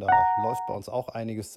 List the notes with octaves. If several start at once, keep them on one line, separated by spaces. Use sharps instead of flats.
F#5 A#5